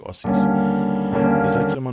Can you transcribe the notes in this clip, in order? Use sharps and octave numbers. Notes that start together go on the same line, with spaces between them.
D#2 D3 G3 A#3 C#4
D#2 D3 G3 A#3 C#4